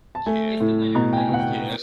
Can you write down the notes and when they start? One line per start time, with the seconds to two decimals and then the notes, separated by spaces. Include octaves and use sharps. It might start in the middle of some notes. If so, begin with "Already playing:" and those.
0.15 A5
0.26 A3 G#5
0.60 A2
0.95 B2 A#5
1.13 G5
1.17 G#5
1.28 B2
1.34 F#5
1.40 G5